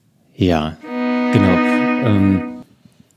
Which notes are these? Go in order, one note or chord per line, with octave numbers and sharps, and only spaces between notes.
B3 D#4